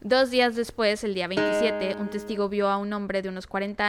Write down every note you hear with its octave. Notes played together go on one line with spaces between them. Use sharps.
G#3 D#4